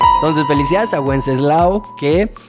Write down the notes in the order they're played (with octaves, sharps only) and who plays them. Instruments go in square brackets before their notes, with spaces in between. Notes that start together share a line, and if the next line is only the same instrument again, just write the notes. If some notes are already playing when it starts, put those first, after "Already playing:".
[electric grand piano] A#5 B5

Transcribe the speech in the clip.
Entonces, felicidades a Wenceslao, que